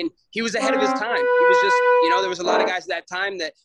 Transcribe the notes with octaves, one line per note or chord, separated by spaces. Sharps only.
C4 C#4
B4
G3 A3 A#3 C4 D#4 A4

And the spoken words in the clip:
And he was ahead of his time. He was just, you know, there was a lot of guys at that time that